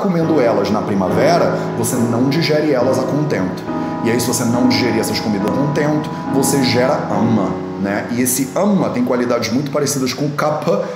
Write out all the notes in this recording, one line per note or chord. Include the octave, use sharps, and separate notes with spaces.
A1 A2 G#3 D#4 F#4
A1 A2 G#3 D#4 F#4
A1 A2 G#3 D#4 F#4
A1 A2 G#3 D#4 F#4
F#1 F#2 E3 B3 D#4
F#1 F#2 E3 B3 D#4
F#1 F#2 E3 B3 D#4
F#1 F#2 E3 B3 D#4
F#2 D#3 F#3 C#4